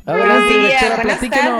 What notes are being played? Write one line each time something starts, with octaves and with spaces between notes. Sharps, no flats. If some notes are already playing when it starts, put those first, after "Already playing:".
G#4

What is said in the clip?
Buenos Adelante, días, directora, buenas platíquenos.